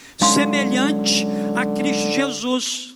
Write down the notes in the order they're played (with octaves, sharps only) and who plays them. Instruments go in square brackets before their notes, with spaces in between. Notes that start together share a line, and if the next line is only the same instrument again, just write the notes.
[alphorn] D3 [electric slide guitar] F#3 G#3 C#4 [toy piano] D#4 F5 C6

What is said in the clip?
semelhante a Cristo Jesus.